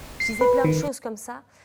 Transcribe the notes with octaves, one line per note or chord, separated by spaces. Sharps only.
C7
B4
D#3